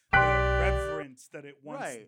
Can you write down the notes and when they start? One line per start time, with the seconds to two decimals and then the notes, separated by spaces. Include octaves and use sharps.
0.13 B1 G4 D5 G5 C6 F#6 B6 D7